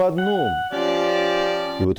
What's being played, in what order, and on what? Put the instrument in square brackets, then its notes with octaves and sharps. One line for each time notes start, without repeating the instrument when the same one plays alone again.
[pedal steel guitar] F#5
[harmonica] F3 G4 D5 [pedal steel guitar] C#4